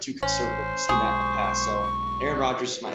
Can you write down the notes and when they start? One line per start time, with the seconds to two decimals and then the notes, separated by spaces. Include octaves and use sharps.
0.23 A1 C#4 C5
0.89 B1 G#3 G#4 C#6